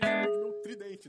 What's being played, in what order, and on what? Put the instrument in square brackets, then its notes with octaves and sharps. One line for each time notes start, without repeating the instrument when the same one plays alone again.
[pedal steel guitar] G#3 B3 D4 [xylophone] E5
[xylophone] G#4